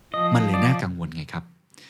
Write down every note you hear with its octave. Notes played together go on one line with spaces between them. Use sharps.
F3 D#5
D5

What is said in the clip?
มันเลยน่ากังวลไงครับ